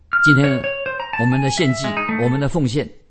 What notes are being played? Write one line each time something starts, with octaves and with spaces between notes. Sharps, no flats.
F6
C#5
C#5
C5
A#5
A5
G#5
E5
G#3
D#4
A3
A4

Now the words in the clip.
今天我们的献祭、我们的奉献